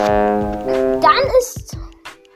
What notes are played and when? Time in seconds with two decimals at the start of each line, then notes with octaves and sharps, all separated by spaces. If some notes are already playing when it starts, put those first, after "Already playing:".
Already playing: G#2
0.66 C3